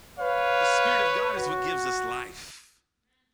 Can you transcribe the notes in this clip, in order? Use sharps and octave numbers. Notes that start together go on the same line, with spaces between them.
B4 C#5 F5
F#4